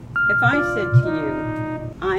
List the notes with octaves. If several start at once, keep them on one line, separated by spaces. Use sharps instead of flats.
F6
F4 D5
D#4